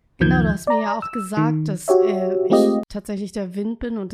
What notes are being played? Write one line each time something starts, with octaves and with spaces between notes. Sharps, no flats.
C#2 F#2 D#3 F3 G6 G#6
D5 A#5
E6
D#3
F#4 G4 C#5 E5
G#3 A3 C4 F4 G4 D#5